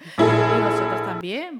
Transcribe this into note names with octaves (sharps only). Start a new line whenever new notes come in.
A#1 E4 G#4 A4